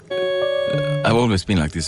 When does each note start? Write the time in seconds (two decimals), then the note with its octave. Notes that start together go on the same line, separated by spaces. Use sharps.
0.11 F#4 C#5
0.42 D5
0.73 D3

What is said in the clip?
I've always been like this.